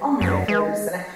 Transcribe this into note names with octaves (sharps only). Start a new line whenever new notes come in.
F#2
G#3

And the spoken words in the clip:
andre følelsene.